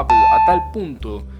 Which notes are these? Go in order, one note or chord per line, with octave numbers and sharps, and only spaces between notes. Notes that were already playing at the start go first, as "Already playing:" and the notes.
A5